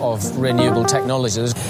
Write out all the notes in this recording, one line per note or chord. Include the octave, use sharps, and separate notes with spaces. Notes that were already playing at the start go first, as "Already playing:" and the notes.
Already playing: D4
G2 F3 A#3
F4
G2 F3 A#3 D#4
G4
F4
G4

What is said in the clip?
of renewable technologies.